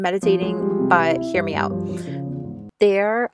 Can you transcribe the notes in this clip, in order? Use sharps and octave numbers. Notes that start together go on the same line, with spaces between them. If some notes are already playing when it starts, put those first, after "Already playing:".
F3
G#3
G3
C3
E4
E4
G2
G2
F3
F3
C#3
E2
G#2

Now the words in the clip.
meditating, but hear me out. There